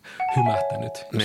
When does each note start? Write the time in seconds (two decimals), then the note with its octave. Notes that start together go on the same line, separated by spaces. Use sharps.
0.20 F#5
0.29 A5
0.37 G#5
0.46 E5
0.55 C#5